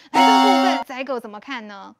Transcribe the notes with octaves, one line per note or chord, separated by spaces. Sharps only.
C4 C#5 F5 F#5 A#5